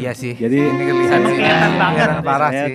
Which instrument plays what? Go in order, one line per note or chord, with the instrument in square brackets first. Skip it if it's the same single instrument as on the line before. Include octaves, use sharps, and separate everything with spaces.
[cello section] C#4 F4
[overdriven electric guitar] E2 G#2